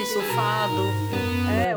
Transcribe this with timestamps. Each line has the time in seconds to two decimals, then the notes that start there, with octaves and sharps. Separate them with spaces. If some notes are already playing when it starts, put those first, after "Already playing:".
Already playing: B4
0.20 G#4
0.30 B2 A#4
0.71 G#2
1.12 F#2 B3